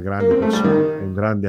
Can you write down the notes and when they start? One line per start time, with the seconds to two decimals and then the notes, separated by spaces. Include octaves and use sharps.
0.20 A#3
0.31 C4
0.42 A3
0.53 G3
0.64 D#3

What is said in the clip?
grande persona. È un grande